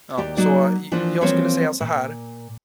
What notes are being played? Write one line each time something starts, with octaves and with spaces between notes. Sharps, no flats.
D#2 G4 D5
F#3 A#3 D#4 D5
E3 F3 A#3 D4
E3 F3 G3 A#3 C4 C#5
A#2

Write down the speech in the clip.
Ja. Så jag skulle säga så här.